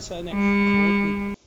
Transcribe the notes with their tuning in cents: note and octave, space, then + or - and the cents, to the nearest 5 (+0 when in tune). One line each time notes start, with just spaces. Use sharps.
G3 +45